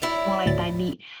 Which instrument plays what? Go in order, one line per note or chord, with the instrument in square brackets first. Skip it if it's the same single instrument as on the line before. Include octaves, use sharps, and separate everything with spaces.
[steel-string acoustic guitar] E4 C#5 D5
[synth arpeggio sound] D2 A2 A6